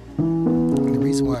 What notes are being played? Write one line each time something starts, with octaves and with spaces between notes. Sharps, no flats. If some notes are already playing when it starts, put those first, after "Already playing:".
E3
B3
C#3
C#3